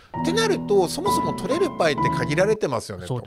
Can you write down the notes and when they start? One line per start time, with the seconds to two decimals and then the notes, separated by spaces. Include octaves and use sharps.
0.14 E1 E2 B2 A#5
1.06 C2 B2 F#3 A3 B5
1.51 C6
1.97 D2 C#3 E3 B5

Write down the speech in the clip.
ってなるとそもそも取れるパイって限られてますよねそうと。